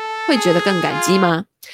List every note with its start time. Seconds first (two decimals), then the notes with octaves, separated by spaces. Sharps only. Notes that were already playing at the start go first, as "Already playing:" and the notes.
Already playing: A4
0.34 G#4
0.91 F4